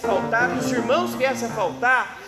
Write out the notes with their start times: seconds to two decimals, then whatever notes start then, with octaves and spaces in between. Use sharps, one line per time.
0.04 F2 A#3 A#4
0.11 G4
0.15 A#3 A#4
0.22 D3
0.40 F2 F3 F4
0.52 C3 C4
0.58 D3
0.64 C3 C4
0.76 C2 A#2 A#3
0.95 A#2
1.13 C2
1.31 A#2
1.49 D2
1.67 C3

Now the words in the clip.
faltar, e os irmãos viessem a faltar,